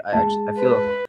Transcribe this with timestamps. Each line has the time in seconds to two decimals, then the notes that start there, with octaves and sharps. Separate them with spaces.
0.13 G#3 A5
0.57 B4